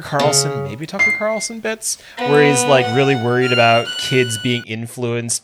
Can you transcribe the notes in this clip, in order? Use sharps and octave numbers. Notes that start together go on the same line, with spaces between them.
C#3
C7
B3
F#5
F6
F#6